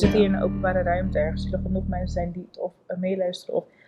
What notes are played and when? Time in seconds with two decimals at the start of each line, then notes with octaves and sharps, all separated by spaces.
0.03 D#1 G3 D4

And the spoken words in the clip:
zitten hier in een openbare ruimte. Er zullen genoeg mensen zijn die het of meeluisteren of